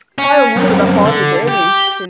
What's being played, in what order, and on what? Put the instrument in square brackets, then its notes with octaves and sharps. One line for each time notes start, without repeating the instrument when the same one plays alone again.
[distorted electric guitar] C#4
C2 F#2
D3
G4